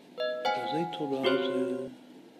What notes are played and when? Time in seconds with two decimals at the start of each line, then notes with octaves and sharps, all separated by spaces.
0.18 B4 D#5
0.45 C5 F#5 G#5
1.24 C4 F#4 G4 C5 C#5